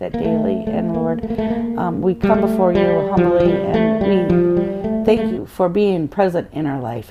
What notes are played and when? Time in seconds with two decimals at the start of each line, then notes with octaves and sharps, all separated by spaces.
0.14 A#3
0.25 A3
0.67 A3
0.94 A#3
1.23 A3
1.30 A#3
1.38 A3
1.50 A#3
2.23 G3
2.34 A3
2.75 G3
3.17 F3
3.40 F3
3.45 G3
3.74 A3
4.01 G3
4.30 F3
4.57 G3
4.84 A3
5.07 A#3
5.17 A3